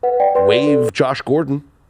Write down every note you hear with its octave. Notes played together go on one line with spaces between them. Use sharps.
B4 F#5
D5 G5
B4 C6
D5
A4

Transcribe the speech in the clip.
waive Josh Gordon,